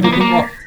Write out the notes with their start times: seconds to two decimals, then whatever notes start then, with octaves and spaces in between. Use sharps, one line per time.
0.04 A#3
0.12 B3
0.21 A#3